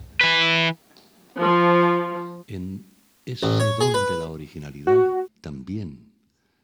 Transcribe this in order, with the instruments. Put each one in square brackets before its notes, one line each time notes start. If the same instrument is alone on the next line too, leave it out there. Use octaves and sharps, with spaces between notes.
[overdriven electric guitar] E3 B4
[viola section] F3
[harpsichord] A1
C#5
G#4
B4
[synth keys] F#4